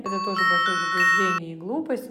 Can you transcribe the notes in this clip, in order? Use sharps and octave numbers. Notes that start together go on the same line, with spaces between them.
C#6
E6 A#6
F#6
A#6 E7